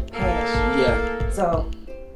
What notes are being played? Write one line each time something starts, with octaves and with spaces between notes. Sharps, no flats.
A#3 A4